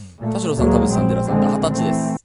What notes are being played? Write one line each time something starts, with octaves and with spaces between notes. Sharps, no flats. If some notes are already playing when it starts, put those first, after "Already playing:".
A#2 A3
D2 F#3 G#3 A#3
A#1 C4
A#2 D3 G#3 C4
E3 A3 C4